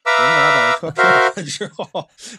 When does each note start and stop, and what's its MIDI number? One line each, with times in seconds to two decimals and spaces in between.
0.06 0.74 71
0.06 0.74 76
0.06 0.74 77
0.06 0.74 82
0.06 0.74 86
0.06 0.74 88
0.98 1.27 66
0.98 1.27 70
0.98 1.27 72
0.98 1.27 76
0.98 1.27 77